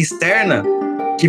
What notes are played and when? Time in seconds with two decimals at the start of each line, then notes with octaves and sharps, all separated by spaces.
0.11 F4
0.29 A#4 G5
0.46 D4
0.64 G4
0.81 D4
0.99 A#4 G5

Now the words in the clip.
externa que